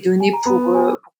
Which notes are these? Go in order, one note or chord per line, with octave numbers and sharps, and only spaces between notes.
G#5
A#5
B3 B5
G4 G#5